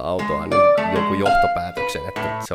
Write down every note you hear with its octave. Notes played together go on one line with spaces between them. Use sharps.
G#3
D5
A3
G#3
F5
B4
A2